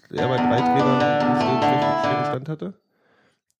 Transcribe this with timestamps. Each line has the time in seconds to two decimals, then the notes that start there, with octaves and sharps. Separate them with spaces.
0.18 D3
0.38 E2
0.58 B3
0.79 D4
1.00 D3
1.20 E2
1.40 A3
1.62 D3
1.82 E4
2.04 D3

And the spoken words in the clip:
er bei drei Trainern einen schweren Stand hatte.